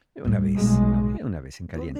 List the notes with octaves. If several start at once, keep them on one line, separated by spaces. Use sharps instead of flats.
A2 G3
B1 G#3